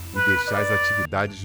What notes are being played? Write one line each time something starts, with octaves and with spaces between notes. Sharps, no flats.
B4
D5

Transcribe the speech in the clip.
e deixar as atividades